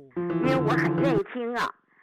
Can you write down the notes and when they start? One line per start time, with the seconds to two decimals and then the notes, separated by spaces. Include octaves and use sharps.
0.16 F3
0.30 E3
0.44 D3
0.57 D3
0.71 E3
0.84 F3
0.98 E3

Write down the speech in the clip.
因为我很愿意听啊。